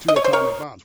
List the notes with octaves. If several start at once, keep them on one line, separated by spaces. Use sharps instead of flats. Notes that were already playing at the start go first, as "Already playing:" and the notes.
D#5
C#5
C5
A#4 C#5